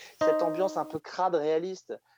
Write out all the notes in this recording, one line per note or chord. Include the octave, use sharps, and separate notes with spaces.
D#4 C5 D#5